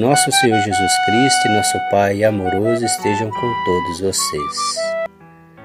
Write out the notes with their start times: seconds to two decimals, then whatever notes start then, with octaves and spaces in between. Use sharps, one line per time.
0.12 F#5
0.31 G5
0.51 F#5
0.71 F#5
2.44 F#5
2.64 E5
2.83 F#5
3.02 A5
3.31 B5
4.19 C#6
4.37 D6
4.57 D6
4.76 E5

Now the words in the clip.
nosso Senhor Jesus Cristo e nosso Pai amoroso estejam com todos vocês.